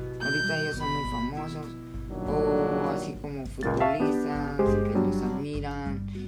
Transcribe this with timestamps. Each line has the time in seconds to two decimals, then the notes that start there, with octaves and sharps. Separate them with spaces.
0.21 G6
0.81 B5
2.09 A#2 D#3 F#3 G3 D4
3.63 C#2 A#2 A#3 A6
3.80 E5 F5 A5 C#6
4.00 B3 D4 G4
4.59 G#3 G4 G#4 C5
4.95 F#3 G3 D4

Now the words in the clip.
Ahorita ellos son muy famosos. O así como futbolistas que los admiran,